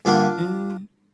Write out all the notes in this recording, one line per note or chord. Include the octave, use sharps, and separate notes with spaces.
G2 D3 G3 A#3 D4 F4